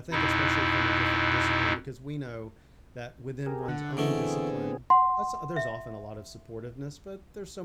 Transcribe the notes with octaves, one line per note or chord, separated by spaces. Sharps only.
F2 B2 D#4 E4
G4 G#4 A#4
D3 F#5
B2 E3 A3 B3 C4 G#4
F#5 C6
E5